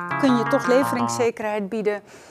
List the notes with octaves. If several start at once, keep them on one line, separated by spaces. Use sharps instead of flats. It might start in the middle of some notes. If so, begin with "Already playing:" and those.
Already playing: F3
C#3 E4
C#3
A#3
F3
A#2
A#2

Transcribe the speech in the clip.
kun je toch leveringszekerheid bieden?